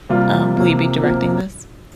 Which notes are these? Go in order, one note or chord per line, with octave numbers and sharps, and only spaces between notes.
C3 G3 A#3 F4
C3 F3 A#3
C3 F3 A#3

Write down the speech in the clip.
uh, will you be directing this?